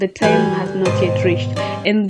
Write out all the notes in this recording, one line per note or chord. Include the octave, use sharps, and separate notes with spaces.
E3 G3 F#4 G4 B4 G#5
D2
G#2 B2 D#3 C5 D#5 A5
G3 G#3 C#4 D5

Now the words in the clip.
the time has not yet reached? And